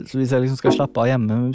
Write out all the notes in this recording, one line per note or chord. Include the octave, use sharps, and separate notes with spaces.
A3 C4 D#4 F#4 A#4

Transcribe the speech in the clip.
Så hvis jeg liksom skal slappe av hjemme med